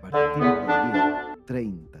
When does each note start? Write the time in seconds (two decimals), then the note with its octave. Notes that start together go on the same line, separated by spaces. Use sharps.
0.13 D3
0.40 E2 B3
0.67 D3 D4
0.94 D2 D4